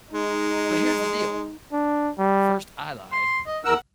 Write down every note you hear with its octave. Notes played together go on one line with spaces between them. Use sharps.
G#3 D#4
D4
G3
C6
D#5
E2 A#4 F#5 E6